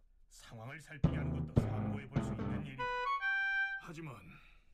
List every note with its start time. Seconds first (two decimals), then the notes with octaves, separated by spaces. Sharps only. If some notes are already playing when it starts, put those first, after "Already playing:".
1.04 D#2 C3 E3
1.56 A1 G#2 B2 G#3
2.16 C2 A2 G#3
2.39 C2 G2 A3
2.79 B4
3.06 C#6
3.21 G5